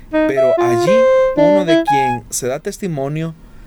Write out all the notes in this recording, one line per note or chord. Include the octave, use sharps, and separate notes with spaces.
D#4
E5
F4
C5
D4
E4
G#5